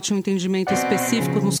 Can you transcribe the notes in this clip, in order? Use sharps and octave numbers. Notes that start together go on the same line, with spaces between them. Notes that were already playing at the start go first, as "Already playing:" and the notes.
B2 C4 C5 D5 F#5
C#3 F3 C#4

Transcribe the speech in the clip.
tinha um entendimento específico nos